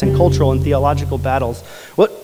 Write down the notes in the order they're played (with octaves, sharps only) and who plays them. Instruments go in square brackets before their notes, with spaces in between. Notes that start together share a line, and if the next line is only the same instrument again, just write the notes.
[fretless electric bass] F1 F2 C#3 G3